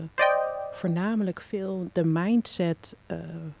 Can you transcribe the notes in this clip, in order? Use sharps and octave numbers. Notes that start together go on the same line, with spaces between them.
C5 D5 D#5 G5